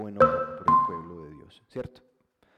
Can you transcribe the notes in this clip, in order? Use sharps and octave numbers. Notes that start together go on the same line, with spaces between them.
C5 E6
C6